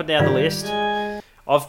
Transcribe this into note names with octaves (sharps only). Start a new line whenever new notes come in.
G#2 D#3 G3 F4 G4 D5 F5
G#3 G#5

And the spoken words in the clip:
and down the list of